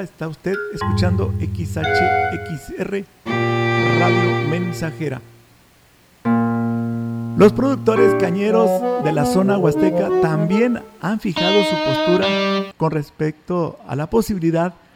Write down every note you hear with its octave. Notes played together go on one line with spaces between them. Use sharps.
G#4 F6 F#6
F2 G#2 G3
E2 G#4 F5 F#5
A#2 G4
A#2
D4 E4 G4 C#6
F#3
B3
G#4
B3
C3
D3
D#4
F3
F#4
G#3
A4
D#4
G3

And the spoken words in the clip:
Está usted escuchando XHXR Radio Mensajera. Los productores cañeros de la zona huasteca también han fijado su postura con respecto a la posibilidad